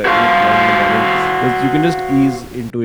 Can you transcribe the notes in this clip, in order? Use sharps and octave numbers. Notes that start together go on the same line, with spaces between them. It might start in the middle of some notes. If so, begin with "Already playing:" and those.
F#4 C5 F5